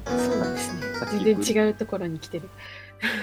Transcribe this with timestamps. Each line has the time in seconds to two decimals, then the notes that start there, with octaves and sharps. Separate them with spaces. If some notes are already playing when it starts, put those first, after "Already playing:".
0.06 F#2 E3 B3 C#4
0.19 D#4
0.32 E4
0.44 F#4
0.57 G#4
0.69 C#5
0.82 B4
0.94 A#4
1.07 G#4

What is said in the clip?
そうなんですね全然違うところに来てる。